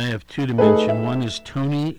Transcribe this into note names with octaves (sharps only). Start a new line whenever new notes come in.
A3 D#4 G#4 A4 B4
E5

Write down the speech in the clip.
have two to mention. One is Tony